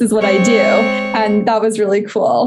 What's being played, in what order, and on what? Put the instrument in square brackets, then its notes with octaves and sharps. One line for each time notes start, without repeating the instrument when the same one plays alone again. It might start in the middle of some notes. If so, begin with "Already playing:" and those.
[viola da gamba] G#3 C4 C#5